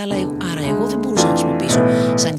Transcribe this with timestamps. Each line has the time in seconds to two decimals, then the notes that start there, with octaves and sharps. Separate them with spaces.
0.10 F1 E2 D3
0.63 D2 D3 G#3
1.17 F2 E3 A3 D4 F4
1.69 B1 A2 E3 B3